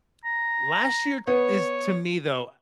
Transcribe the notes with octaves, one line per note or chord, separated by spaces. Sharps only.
A#5
B3 C#5